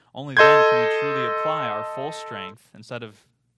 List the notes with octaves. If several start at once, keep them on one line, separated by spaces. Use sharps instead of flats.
A4 D#5 C6 G6 G#6